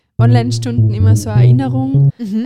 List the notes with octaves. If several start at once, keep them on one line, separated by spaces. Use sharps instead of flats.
A#2
A2
G2
G#2
B2
C#3